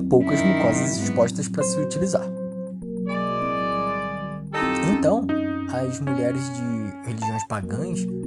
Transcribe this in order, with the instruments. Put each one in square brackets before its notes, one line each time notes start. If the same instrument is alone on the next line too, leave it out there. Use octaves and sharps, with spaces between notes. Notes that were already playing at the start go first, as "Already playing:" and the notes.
[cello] D#3 E4
G#2 B3
[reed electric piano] C5
[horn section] G#3 D5
D#4 F4 G4 A4
[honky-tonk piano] D#4
C#4
A5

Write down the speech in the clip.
poucas mucosas expostas para se utilizar. Então, as mulheres de religiões pagãs